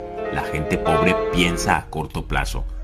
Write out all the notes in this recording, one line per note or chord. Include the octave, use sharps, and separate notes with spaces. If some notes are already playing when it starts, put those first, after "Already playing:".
Already playing: G#2 F3
A3
G#3
G#3
G#3
G#2 F3 A3
A3
F3